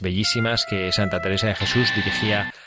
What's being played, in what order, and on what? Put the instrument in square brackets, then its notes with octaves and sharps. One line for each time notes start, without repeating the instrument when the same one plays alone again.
[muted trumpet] F5
E5
[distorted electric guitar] B1 C4 [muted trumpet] A5